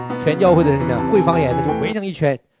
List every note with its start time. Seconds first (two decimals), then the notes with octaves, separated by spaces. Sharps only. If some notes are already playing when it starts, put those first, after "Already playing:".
Already playing: B2 A#5
0.10 B3
0.27 C#3
0.45 E2
0.62 C#3 A#5
0.80 E3
0.98 C3 A5
1.15 C3 G#5
1.32 E2 G#5
1.50 E3 G#5
1.68 A3 G5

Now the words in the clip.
全教会的人怎么样？会方言的就围成一圈，